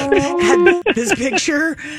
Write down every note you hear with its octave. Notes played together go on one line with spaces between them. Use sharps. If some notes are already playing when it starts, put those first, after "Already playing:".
Already playing: C#4
F4